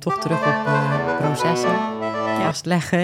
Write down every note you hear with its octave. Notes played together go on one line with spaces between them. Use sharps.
G4
A3
C5
A3 D5
A3 B4
C5
B4
E2 D5
B4
B2
A4
B2 B4
A3 D5
A2
E5
A2 D5
E5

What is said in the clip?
toch terug op eh, processen. Ja. Vastleggen,